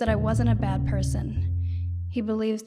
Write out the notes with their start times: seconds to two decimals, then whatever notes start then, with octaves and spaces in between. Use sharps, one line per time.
0.07 E2 A#2 D3 F#3
0.32 A#1 A2
0.59 D1 C3 A#3 C#4
1.36 F2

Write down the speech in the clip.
that I wasn't a bad person. He believed